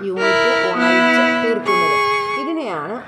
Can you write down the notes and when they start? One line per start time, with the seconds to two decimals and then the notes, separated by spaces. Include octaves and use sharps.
0.18 E4 A#4
0.76 B3 E4
1.65 G#4 C#6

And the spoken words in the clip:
യൂണിറ്റ് വായിച്ച് തീർക്കുന്നത്. ഇതിനെയാണ്